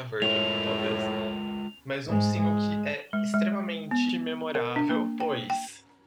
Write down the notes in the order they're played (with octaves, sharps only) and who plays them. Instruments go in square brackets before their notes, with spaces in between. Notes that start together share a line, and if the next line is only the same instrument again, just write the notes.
[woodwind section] A2 [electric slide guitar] G#3 F4 A#4 [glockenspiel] F7
[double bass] G#2 G#3
G#3
[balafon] G#3
G#3
B3
A#4
D4
A#3
G5
G5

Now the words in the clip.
a Virgin, talvez. Mas um single que é extremamente memorável, pois